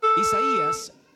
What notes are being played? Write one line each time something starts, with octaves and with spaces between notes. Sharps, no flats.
A4